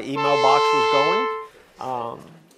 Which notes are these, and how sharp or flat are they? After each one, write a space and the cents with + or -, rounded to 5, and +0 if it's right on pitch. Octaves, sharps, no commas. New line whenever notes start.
A4 +0 C6 +0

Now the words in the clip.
email box was going. Um,